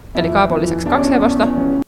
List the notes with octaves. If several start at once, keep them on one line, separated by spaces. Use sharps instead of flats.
F2 E4
E3
F2
E3
E2 D4
C#4
E3 D4
E2
E3
C#2 C#4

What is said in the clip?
eli kaapon lisäksi kaksi hevosta,